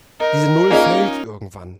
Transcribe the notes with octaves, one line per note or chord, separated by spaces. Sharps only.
D#4 A#4
A#3 C#4 D#4 F4 G#4 D5 D#5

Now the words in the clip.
diese Null fällt irgendwann.